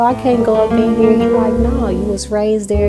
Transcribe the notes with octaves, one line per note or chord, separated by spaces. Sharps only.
A2
G3
D2 A3
A#3
D3
A#3
D2
A#3
G3 A#3
D2
D3
E2